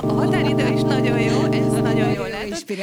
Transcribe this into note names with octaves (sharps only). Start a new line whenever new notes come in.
B2 D3 A3 D#4 G4